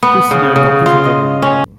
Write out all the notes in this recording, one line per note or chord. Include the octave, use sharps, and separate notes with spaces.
B3
C#3
C#3
F4
D#5
C#4